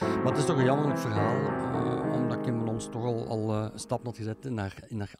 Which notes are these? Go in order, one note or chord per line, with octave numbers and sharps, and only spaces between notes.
G#2 F#3 A3 C4 E4
C3 F#3 C4 E4
C3 E3 G#3
E3 C4 E4
G#2 D#3 F#3 C#4
E2 C3 F#3 C4
C3 D#3 A3 C4 F#4
C3 D#3 G#3 D#4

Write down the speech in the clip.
Maar het is toch een jammerlijk verhaal, omdat Kim van ons toch al, al een stap had gezet in haar, in haar